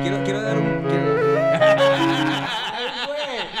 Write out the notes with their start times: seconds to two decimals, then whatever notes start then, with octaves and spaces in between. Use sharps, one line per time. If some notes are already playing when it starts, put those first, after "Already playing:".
Already playing: C#3
0.19 B4
0.44 C#3 E3 C#5
0.64 B4
0.83 C#3 G#4
1.02 A4
1.17 B4
1.21 C#3 A4
1.36 D#5
1.41 E5
1.60 C#3 D#5
1.79 C#5
1.99 E4
2.18 D#4